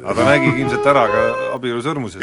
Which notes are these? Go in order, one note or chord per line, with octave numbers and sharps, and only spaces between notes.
E4
G#4
C5